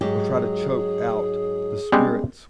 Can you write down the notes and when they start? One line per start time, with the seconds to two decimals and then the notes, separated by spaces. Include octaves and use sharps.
0.01 G#2 F#3 G4 G#4
1.92 G3 G#3 B3 C#4 F#6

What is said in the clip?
or try to choke out the Spirit's